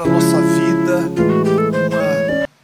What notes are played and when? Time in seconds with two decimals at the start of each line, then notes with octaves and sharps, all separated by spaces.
0.04 C#3 F3 G#3 E4
1.16 A2 E3 G#3 F4
1.30 F#4
1.45 G4
1.58 A4
1.72 C5
1.91 C5
2.00 C#5
2.28 C#4 D5